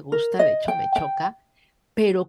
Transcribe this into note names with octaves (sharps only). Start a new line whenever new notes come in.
A#4
D#5
G5
G5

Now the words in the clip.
gusta, de hecho me choca, pero